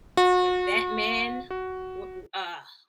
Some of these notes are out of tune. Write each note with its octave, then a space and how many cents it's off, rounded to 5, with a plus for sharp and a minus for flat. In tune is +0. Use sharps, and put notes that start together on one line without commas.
F#4 -35
F#4 +10